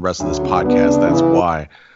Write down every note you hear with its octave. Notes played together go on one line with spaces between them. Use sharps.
D2 F#3
C#3
B3 D4
C#3
C#3 E3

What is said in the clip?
rest of this podcast, that's why.